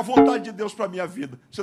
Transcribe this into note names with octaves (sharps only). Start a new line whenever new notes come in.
C#4 A4 F5